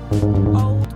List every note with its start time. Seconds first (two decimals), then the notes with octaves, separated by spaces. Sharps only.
0.11 G#2
0.22 G#2
0.35 G2
0.46 G#2